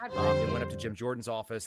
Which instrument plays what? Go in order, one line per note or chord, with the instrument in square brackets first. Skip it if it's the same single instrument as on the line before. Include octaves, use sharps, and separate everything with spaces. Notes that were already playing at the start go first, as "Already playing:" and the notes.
[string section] F2 D3 G3 C5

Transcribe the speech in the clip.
Bless it went up to Jim Jordan's office.